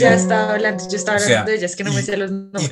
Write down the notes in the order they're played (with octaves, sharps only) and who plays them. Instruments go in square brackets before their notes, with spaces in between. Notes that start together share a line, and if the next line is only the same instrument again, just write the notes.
[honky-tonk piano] F#3 C5